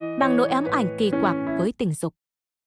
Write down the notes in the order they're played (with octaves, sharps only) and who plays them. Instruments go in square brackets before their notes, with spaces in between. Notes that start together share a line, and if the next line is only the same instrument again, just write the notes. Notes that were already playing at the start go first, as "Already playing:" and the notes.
Already playing: [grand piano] E3 D#5
E3 C#5
A2 B4
E3 C#4
E4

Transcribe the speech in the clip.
mang nỗi ám ảnh kỳ quặc với tình dục.